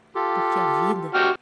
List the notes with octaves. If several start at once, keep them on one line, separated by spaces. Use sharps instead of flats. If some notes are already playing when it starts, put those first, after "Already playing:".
F4 G4 A4
F#4 G4 F6